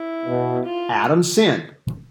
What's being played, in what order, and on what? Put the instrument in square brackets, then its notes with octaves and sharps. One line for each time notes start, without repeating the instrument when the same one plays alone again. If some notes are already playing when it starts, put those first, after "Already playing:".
Already playing: [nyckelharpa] E4
[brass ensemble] B2
[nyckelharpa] F4